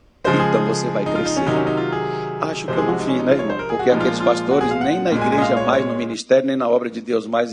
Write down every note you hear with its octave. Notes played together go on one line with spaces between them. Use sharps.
C#3 F3 G#3 C5
G#4
D#4
F4
D#4
C#4
C3 D#3 F#3 D#4
C#4
D#4
F4
G#4
C3 F3 G#3 C5
G#4
F#4
D#4
C#4
D#4
F4
C#5
C5
A#4
G#4
F#4
A#2 F3 G#3 D#4
F4
F4
F#4
G#4
F5
F#5
A#2 G#3
G#5
G#5
D#5
F5
C#5
C#5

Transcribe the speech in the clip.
então você vai crescer. Acho que eu não fiz, né, irmão? Porque aqueles pastores, nem na igreja mais, no ministério, nem na obra de Deus mais,